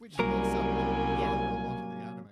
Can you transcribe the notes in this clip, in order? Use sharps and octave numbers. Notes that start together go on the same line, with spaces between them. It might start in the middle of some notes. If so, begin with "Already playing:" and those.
C2 C3 F#3 G3 A#3 C#4 A#4 G#5